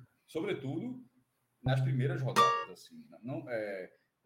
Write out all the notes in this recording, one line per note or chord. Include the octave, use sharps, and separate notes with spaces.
C3
A#4 C#5 D6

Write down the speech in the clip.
Sobretudo nas primeiras rodadas. assim não é,